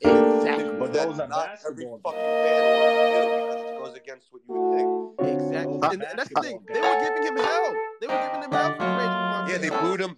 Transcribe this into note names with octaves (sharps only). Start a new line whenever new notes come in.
A3 A#3 D4 G4 A#4
A#3 D#5
A3 E4 F#4
D3 C4 D4 F4 F#4 C#5
A4
C#5 F#5 G#5
G4 B4
C4 D4 G4 D#5 G5 A#5
D3 G4 D5 D#5 F#5
F#3 A3 A#3 F4 C#5 D#5
G3 B3 C#4 E4 A4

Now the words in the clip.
To Exactly. make But that those are not every basketball guys. fucking fan wants to do because it goes against what you would think. Exactly. And, and that's the thing. basketball They were giving him hell. They were giving him hell for trading Monta Yeah, they Ellis. booed him.